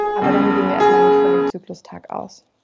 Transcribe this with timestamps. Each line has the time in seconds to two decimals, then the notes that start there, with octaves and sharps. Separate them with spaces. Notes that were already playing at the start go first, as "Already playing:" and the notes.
Already playing: G#4
0.21 F#1 E2 C#3
0.80 G#4